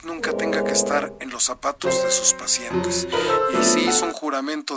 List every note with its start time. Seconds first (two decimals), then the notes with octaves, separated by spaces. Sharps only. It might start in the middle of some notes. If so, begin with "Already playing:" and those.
0.20 A2 C3 G#3 B3 C#4 A#4
1.83 F#3 C4 C5 C7
2.70 F2 F#3
3.12 F3 D#4 A#4 B4 B5 F#7
3.26 A4 C5 E6
3.53 F3 F#3 A3 B3 D4
3.86 A4 F#5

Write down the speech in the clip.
nunca tenga que estar en los zapatos de sus pacientes. Y si hizo un juramento